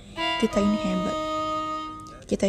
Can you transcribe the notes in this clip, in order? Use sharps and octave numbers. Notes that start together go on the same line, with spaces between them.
E4 F5
D#4 D#5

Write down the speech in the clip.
Kita ini hebat. Kita